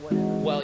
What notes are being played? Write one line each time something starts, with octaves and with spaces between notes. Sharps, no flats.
E3 G#3 C4 D#4 F#4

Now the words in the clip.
whatever. Well,